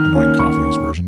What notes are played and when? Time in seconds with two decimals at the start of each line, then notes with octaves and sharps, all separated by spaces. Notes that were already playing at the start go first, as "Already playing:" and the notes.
Already playing: D#3 F6
0.15 A#3 C#4
0.39 C#6